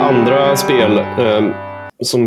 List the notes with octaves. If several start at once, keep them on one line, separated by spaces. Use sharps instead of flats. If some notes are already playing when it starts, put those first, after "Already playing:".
Already playing: C3 D#3 F#4 G#4
G3
G3
G2